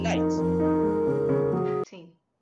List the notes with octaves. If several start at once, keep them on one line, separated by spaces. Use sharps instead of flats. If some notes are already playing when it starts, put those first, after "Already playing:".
Already playing: F2 D#4
D#4 A#4
F2 A#4
D#4
G#3
C#3
C#3
F#3 G#4